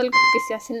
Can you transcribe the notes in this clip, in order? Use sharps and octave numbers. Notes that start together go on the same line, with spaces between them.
C6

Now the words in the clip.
algo que se hace en